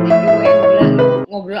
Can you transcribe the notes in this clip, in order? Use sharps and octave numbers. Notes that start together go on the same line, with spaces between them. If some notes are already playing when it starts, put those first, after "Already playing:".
Already playing: A2 F3 A3
E5
E5
C#5
C#5
C3 D#3 G#3
B4